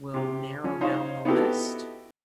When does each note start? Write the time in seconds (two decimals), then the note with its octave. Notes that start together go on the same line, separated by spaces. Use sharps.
0.14 C3 G4
0.64 F3 C#4
0.81 D#4 C5 C#5 F5
1.25 B3 D#4 E4 F#4 G4 A4